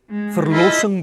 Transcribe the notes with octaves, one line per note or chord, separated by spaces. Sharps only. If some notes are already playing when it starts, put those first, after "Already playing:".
G#3
E4 F4 A4 D#5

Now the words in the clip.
verlossing